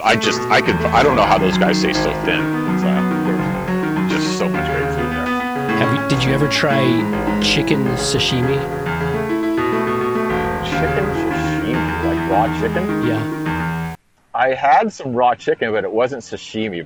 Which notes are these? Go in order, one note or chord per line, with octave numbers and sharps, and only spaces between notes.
A3
B2
B2
A3
E2
A3
E1
G#1
G#1
F#2
F#2
D#3
G#1
G#1
G#1
D#3
D#3
B3
F#2
F#3
B3
D#3
F#2
F#1
F#1
F#3
D#3
F#2
D#3
F#3
F#3
D#2
C#3
D#2
B3
B3
B3
B3
C#3
A2
C#4
C#4
A1
A2
C#4
C#4
A2
E3
G#2
A1
G#2
A1
E3
G#2
A1
C#3
E1
E1
C#3
E1
C#3
E2
C#3
A3
E4
E4
B2
A3
B2
B2
A3
E1
E1
E1
D#2
C#3
E1
E3
D#2
D#3
D#3
E2
E2
E4
E2
D#3
E2
G#3
G#3
D#3
D#3
D#3
D#3
E2
E2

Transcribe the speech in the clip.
I just I could. I don't know how those guys stay so thin. It's uh, there's just so much great food there. Have you? Did you ever try chicken sashimi? Chicken sashimi, like raw chicken. Yeah. I had some raw chicken, but it wasn't sashimi.